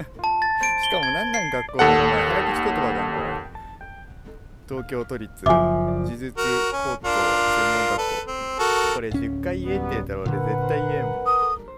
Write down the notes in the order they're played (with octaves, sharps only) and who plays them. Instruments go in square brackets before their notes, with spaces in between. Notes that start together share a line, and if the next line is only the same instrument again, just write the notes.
[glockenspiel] A5
A6
D7
G7
G#6
C7
[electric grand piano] D#2 A4 F#5
[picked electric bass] F#1 F3 [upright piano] E5 [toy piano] G#5 D6
[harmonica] F#4 A#4
C#4
D4 F4 A#4
A4 B4
C4
F#4 A4 A#4
[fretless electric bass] D1 C#4
[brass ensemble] F#3 G3 B3
[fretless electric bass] A#2 D3 [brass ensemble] A#4 B4 F#5
[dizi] D#6